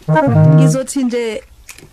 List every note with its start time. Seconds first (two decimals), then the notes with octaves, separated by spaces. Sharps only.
0.09 D#3
0.15 D#4
0.22 C#4
0.28 A#3
0.34 D#3